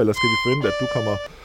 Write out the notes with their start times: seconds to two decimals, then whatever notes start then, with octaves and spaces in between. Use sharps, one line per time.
0.16 C6
0.63 D5